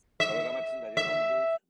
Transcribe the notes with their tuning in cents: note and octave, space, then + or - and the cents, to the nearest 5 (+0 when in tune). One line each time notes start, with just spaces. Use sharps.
E5 -15
E5 +0